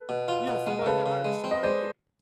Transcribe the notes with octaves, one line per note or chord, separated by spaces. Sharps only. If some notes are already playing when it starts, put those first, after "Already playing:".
Already playing: A4 B4
B2
F4
B2
G#3
A#4
C#3 A4 B4
C#3
G#3
C4
D#5
G#3 C5 D5